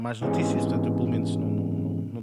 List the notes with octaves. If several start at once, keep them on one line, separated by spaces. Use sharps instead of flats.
G#2 C3 E3 G#3 B3 C#4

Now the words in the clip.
mais notícias, portanto, eu pelo menos não, não, não, não